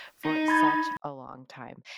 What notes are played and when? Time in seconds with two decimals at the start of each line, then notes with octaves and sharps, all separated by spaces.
0.25 D#4
0.48 B5 G#6 A6